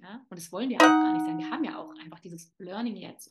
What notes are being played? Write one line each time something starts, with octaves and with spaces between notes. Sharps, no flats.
D#4 F#5